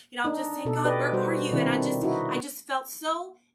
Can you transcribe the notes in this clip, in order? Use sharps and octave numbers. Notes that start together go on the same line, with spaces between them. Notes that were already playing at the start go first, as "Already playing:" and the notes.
D4 D#4
B2 A4
G4 B4 D5 D#5
G3 F#4 C5
C3 D#3 C4 D4 E4
D#4 E4 F#4